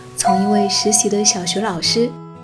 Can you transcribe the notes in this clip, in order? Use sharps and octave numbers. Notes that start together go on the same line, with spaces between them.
F5 F#5 B5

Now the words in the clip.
从一位实习的小学老师，